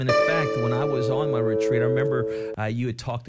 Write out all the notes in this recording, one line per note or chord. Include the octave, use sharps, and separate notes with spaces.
A2 D5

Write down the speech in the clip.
And in fact, when I was on my retreat, I remember uh, you had talked